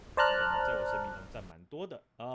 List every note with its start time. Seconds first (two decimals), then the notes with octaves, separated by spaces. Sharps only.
0.17 C5 D5 A5 A#5 F6 F#6